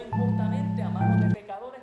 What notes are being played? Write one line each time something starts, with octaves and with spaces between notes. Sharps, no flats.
A2 F3 G#3 A5
A2 F3 G#3 G5